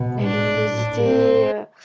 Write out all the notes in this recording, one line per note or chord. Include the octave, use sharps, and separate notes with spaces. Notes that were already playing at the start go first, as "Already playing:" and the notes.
Already playing: B2
A2 D4
C4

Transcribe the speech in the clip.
la luminosité. euh,